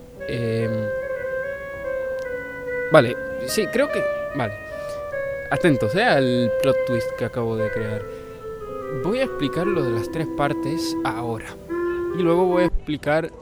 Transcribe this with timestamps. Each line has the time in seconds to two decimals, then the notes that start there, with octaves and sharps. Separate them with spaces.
0.20 C#5
0.60 C5
1.02 C#5
1.09 C5
1.17 B4
1.23 C5
1.43 C#5
1.84 C5
2.24 B4
2.66 B4
3.08 C5
3.48 D#5
3.83 D#5
3.89 D5
4.30 D#5
4.71 D5
5.12 C#5
5.54 C5
5.94 C5
7.58 C5
7.67 B4
7.78 A#4
7.87 B4
7.99 A4
8.40 A4
8.60 G#4
8.82 G4
9.02 G#4
9.22 F#4
9.63 F4
10.05 E4
11.69 F4
12.10 G4
12.51 E4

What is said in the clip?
em, vale, sí, creo que, vale atentos ¿eh? al plot twist que acabo de crear. Voy a explicar lo de las tres partes ahora. Y luego voy a explicar